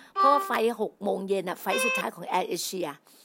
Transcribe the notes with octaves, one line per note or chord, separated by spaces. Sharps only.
G4
C5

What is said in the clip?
เพราะว่าไฟหกโมงเย็นอะไฟสุดท้ายของแอร์เอเชีย